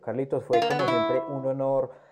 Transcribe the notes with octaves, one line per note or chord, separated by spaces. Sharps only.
F4
A#3
B3
F#3
E4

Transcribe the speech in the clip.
Carlitos, fue como siempre un honor